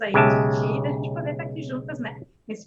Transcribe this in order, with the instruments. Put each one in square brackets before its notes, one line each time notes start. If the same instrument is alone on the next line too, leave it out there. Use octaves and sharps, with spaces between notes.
[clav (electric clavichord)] B1 C#3 G#3 G4 E5 A5